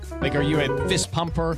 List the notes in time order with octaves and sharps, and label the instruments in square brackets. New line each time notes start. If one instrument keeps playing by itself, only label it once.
[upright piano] E4
[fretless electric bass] E2 [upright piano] D4 F#4
[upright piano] G4 B4
[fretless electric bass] C#3 [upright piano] G4 B4
[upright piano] B4
[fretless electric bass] F#3 [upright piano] A#4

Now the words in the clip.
Like, are you a fist pumper?